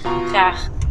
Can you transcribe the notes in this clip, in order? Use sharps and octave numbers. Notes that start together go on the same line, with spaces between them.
B2 F4 A#5 C#6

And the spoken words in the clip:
graag